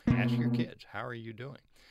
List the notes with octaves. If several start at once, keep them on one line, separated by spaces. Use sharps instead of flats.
B2 A#3